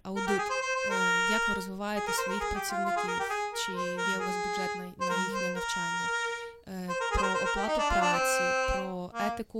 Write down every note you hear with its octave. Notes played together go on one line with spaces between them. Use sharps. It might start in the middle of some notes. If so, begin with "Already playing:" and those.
A#4
G4
G#4
C5
C5
C5
A#4
G#4
A#4
C5
A#4
G#4
G4
F4
F4
G#4
A#4
G4
G#4
A#4
C5
A#4
G#4
C5
A#4
C5
A#4
C5
A#4
G#4
C5
A#4
C5
A#4
G4
D#4
D4
F4
D4
C4
A#3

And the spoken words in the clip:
аудит як ви розвиваєте своїх працівників, чи є у вас бюджет на, на їхнє навчання, е, про оплату праці, про етику